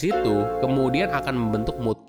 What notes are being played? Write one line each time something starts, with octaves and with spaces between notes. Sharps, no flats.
A#1 F#4 A4 C5 F5 E6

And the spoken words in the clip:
situ, kemudian akan membentuk mood